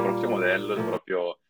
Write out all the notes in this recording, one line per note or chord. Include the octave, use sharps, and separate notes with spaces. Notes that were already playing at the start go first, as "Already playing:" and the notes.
Already playing: A#2 G3 A#3
A2 F3 A#3